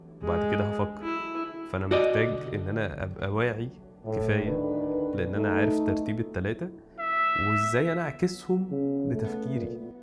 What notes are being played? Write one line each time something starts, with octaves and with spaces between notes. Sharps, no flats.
G#3
E4
F#4 D5 D#5
A2
D2 D#3 D4 B4
A3 D#4
E5
C#3
A3
A#2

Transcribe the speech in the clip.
وبعد كده هفكر. فأنا محتاج إن أنا أبقى واعي كفاية لأن أنا عارف ترتيب التلاتة وإزاي أنا أعكسهم بتفكيري